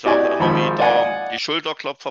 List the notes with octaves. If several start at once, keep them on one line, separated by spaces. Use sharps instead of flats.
E4 F#4 G4 D5 D#5 G#5
G#1 D#3 F3 B5
D5 D#5 F5 F#5 G#5